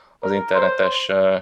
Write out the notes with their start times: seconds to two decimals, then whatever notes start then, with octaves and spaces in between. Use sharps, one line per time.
0.23 A#4
0.55 C5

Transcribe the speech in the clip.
az internetes